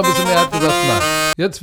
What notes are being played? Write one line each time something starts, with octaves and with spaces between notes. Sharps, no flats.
C4 C5
C4 C5
A#3 A#4
C4 C5
G#3 G#4
D#3 D#4
F3 F4
D#3 D#4